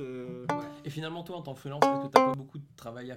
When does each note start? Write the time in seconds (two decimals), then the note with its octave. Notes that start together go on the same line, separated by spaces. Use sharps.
0.49 D4
1.82 C#4
2.16 C4